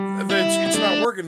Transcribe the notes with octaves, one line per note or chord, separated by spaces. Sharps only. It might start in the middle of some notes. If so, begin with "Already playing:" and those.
Already playing: G3
E4
E4
A3 D4